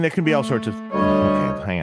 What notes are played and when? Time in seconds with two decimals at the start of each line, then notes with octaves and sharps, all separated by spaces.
0.21 A3
0.92 D2 G3 C#5 D#5